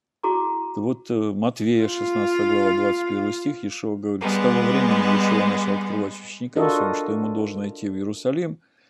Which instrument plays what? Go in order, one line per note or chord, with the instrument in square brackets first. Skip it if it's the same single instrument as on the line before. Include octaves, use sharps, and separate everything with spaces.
[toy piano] E4 F#4 G#4 A#5 C#6 D6
[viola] F4 F5
[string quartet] G3 G#3 B3
[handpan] D4 F4 F#4 A4 A#4 D#5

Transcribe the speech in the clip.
Вот э, Матвея, 16 глава, 21 стих, Ешова говорит, «С того времени Ешова начал открывать ученикам своим, что ему должно идти в Иерусалим